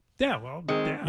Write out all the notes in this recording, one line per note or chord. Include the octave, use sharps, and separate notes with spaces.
D#3 G#3 C4